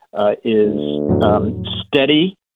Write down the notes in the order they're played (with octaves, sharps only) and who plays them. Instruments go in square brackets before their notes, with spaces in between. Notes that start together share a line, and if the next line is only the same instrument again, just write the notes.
[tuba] D2
[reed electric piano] F2 A2 F#3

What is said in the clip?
uh, is um, steady,